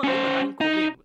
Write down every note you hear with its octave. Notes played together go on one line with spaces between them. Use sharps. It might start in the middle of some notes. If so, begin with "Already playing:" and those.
C#4 C5
D#4